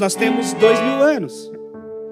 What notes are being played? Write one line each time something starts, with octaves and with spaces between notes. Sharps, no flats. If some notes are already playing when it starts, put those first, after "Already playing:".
F#3 G#3 C4
E3 B4 C#5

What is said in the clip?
nós temos dois mil anos.